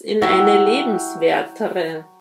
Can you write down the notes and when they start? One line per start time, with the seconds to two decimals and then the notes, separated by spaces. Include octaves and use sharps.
0.22 F#3 E4 F#4 G4
0.66 G5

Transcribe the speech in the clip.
in eine lebenswertere